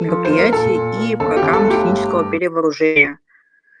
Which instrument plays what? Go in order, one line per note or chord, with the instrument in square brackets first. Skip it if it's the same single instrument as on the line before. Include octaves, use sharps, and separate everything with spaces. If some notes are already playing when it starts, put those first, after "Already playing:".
Already playing: [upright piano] A4
[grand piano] F3
[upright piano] C5
[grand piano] A#3
[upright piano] A#4
[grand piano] A#2 [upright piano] A4
[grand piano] A#2
A#3
[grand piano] G1 [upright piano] A4
[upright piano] G4
[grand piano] G1
[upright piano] A4
[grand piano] A3
[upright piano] G4
[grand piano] G2
G2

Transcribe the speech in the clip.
мероприятий и программ технического перевооружения.